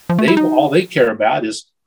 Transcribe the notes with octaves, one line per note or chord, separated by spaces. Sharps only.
F3
A3
E4
D#4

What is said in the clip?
They all they care about is